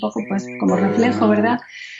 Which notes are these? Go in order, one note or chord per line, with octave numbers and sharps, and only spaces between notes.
B2
G#2 F#3 G3 B4
E4